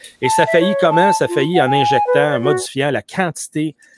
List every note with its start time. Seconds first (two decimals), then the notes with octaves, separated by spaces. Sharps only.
0.24 A5
0.47 E5
0.60 C#5
0.90 A5
1.29 F4
1.54 F#5
1.66 G#5
2.07 B4
2.27 D5
2.42 F#4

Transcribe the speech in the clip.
Et ça faillit comment? Ça faillit en injectant, en modifiant la quantité